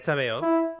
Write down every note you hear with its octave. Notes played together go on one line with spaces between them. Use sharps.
E4